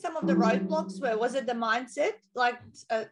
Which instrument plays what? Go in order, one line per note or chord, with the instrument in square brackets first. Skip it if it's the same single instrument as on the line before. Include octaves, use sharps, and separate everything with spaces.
[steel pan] F#3 G3 E4